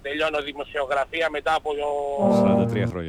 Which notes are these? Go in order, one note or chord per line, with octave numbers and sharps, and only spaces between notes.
A#2 G3